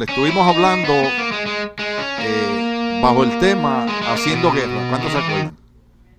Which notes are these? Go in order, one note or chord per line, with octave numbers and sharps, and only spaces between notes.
C#4
E4
D#4
D#4
B3
B3
A#3
G#3
G#3
G#3
C#4
A#3
G#3
G#3
A#3
B2
D#3
E3
D#3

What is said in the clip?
Estuvimos hablando eh, bajo el tema Haciendo Guerra. ¿Cuántos se acuerdan?